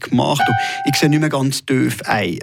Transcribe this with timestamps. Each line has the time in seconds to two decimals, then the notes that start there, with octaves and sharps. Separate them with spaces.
0.39 F#5 G5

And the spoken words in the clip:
gemacht, und ich sehe nicht mehr ganz tief ein.